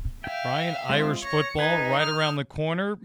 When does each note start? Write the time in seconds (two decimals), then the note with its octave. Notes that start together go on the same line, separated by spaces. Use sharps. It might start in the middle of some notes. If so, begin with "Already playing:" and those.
0.24 E5 F5 G5
0.90 G#3 C4 F4
1.22 C#5 A#6 C#7
1.59 D#4 B4 G#5
2.00 D#6 F6 G6